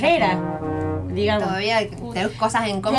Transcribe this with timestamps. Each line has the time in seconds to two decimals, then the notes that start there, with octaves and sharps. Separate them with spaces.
0.18 D#3 F3
0.59 F#2 D#3